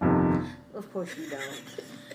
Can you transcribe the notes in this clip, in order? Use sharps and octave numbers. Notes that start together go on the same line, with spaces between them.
G1 F2 C3 D#3